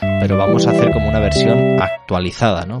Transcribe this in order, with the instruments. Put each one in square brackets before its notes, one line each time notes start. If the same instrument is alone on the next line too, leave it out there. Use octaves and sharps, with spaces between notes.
[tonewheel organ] G2 E5
D5
E3 G3
E5
D5
D2 E5
C3 G3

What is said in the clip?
pero vamos a hacer como una versión actualizada, ¿no?